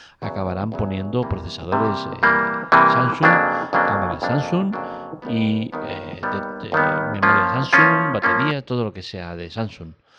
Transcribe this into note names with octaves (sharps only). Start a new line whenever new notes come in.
E2 C#3 F#3
E2 C#3 F#3
C3 E3 G3 A#3
C3 E3 G3 A#3
C3 E3 G3 A#3
C3 E3 G3 A#3
F2 C#3 F#3 A#3 D4
F2 C#3 F#3 A#3 D4
F2 C#3 F#3 A#3 D4
F2 C#3 F#3 A#3 D4
D#2 D#3 G3 B3
D#2 D#3 G3 B3
D#2 D#3 G3 B3
D#2 D#3 G3 B3
F3 A#3 C#4 F4
F3 A#3 C#4 F4
F3 A#3 C#4 F4